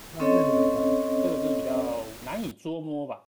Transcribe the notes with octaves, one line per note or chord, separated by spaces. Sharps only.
C4 C#4 A4 C#5 D#5